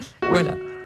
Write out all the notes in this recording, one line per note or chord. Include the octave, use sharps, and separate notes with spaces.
F#4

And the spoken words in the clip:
Voilà.